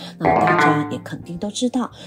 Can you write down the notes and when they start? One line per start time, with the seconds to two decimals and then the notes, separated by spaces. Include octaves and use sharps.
0.25 E2
0.36 G#2
0.47 F3
0.59 D3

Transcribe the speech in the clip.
那大家也肯定都知道，